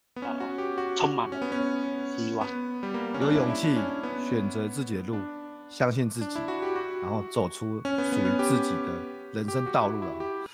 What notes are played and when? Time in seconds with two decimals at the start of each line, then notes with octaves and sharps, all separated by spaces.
0.16 B3
0.22 C#4
0.40 F#4
0.58 G4
0.78 F#4
1.32 C#4
1.42 B3
1.52 C#4
2.41 B3
2.83 G3
2.94 A#3
3.14 C#4
3.21 D4
3.35 E4
3.50 E4
3.63 D4
3.76 C#4
3.90 C#4
4.03 B3
5.13 D4
6.21 D4
6.35 E4
6.48 F#4
6.62 G4
6.76 F#4
7.85 C#4
7.98 B3
8.12 B3
8.25 C#4
8.39 G4
9.48 G4
9.66 F#4
9.85 E4
10.02 E4
10.20 G4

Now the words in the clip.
呃充满了希望，有勇气选择自己的路，相信自己，然后走出属于自己的人生道路了哈。